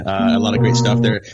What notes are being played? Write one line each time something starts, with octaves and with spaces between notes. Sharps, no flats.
A#3
B2 A#4
A#3